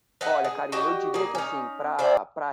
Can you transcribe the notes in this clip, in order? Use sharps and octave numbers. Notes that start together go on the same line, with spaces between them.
B4 D#5 E5 F#5
G#4
F#4 G4 D#5 G5
A#3 G#4
C#4 D#4
C5 D5 E5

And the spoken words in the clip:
Olha, Karim, eu diria que assim, para